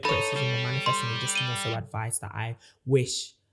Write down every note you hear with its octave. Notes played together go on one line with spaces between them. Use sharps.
D#4 A4 C#5 B5
G3
C6
D#7 G7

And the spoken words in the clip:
criticism or manifesting, and just more so advice that I wish